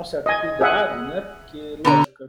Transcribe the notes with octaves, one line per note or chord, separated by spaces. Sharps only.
D#5 G#5
G#4 E5 F#5
B2 D3 A#5